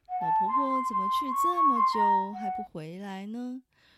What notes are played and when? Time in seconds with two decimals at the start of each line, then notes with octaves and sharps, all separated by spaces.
0.09 F#5
0.20 A5
0.48 C6
0.89 C6
1.31 C#6
1.51 C#6
1.72 C#6
1.77 C6
1.93 A#5
2.34 F#5